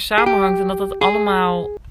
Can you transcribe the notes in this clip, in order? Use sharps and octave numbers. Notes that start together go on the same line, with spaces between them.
G#4
G4
G#4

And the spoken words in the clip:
samenhangt en dat dat allemaal